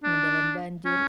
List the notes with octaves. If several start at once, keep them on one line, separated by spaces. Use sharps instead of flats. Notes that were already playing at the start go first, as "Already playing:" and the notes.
D4
C#4